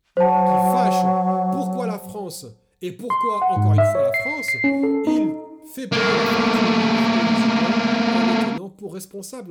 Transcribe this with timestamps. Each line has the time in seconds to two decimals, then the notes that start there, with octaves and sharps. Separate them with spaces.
0.17 F#3 C5 A5
3.10 C6
3.42 F#5
3.56 G#2
3.78 E5
3.95 C#5
4.14 C7
4.48 C7
4.64 C#4
4.83 A4
5.07 D#4
5.93 A3 A#3